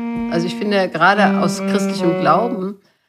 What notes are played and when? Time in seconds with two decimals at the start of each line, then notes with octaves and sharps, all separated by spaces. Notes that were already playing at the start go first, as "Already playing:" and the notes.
Already playing: A#3
1.15 G3
1.58 G3
2.02 F#3